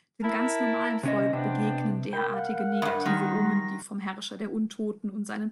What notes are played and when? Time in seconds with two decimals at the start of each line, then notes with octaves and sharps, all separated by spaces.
0.23 E4 A#4 A5
1.03 C3 C#4 D#5
1.33 C3 B3 D4 G5
2.13 A#4 G5 B5 G6
2.34 F5 F#5
2.82 E2 G2
3.06 D#3 G3 C6 A#6